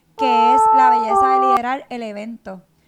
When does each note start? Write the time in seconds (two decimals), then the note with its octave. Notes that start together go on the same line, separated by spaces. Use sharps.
0.20 A4
1.10 G4